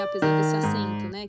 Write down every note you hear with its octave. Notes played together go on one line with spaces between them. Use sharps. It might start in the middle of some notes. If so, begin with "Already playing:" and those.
Already playing: D5
D#3
G#2